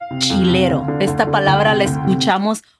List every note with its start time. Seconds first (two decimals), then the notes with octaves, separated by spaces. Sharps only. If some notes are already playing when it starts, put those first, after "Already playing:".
Already playing: F5
0.11 C3
0.30 F2
0.50 C3
0.69 D2
0.88 D3
1.07 D2
1.27 D3
1.46 D2 G5
1.66 C3
1.85 D2
2.04 C3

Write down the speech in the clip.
chilero? Esta palabra la escuchamos